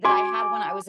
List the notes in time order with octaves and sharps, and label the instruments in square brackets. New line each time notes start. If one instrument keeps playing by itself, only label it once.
[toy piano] F#4 [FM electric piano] G#5 D6